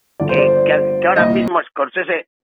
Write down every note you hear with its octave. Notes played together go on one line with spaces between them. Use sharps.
G1 G2 D3 F3 D5
C5
D5
C2 A#2 F3 D#5